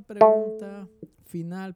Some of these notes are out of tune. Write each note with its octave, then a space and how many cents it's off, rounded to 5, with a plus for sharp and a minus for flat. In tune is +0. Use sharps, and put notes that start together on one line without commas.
A3 -15